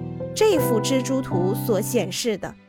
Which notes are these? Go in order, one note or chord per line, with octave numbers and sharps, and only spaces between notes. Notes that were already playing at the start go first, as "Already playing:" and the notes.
Already playing: E2 B2 F#3 B3
C5
C5
C3 G3 B3 E4 B4
C3 G3 D4